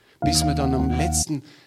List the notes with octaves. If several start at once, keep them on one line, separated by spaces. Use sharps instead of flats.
D#2 D#3 F5
F5
F#5
D#2 D#3 F#5
F5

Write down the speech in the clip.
bis wir dann am letzten